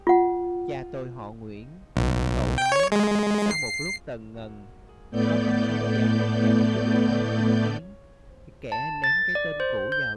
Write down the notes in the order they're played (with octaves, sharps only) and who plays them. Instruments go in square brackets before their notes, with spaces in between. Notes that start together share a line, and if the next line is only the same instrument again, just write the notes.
[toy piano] F4 F#5
[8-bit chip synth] B1
G5
C#5
G#3
C7
[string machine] A2 A3 B3 D5 G6
[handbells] A5
A6
D5
C5
G6